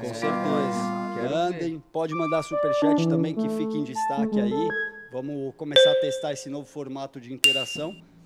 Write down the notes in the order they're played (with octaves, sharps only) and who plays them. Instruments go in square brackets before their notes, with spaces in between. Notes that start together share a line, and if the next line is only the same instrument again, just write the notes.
[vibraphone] G3 B3 D6 [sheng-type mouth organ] F4
[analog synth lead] D6
D5
D4
E3
A3
A5
A3
G#3
A4
G#6
[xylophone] C5
F7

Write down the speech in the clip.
Com É, certeza. quero Mandem, pode mandar superchat também, que fique em destaque aí. Vamos começar a testar esse novo formato de interação.